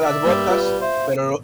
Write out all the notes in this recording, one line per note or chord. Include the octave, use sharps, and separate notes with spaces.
D5 E5
G2 G3 A#3
F4 B4
C5 E5